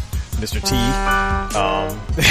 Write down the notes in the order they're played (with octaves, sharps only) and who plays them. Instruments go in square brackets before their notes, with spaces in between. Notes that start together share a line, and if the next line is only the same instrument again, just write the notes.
[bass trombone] G3
[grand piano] D6 F#6
[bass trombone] D#3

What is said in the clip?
Mr. T. Um,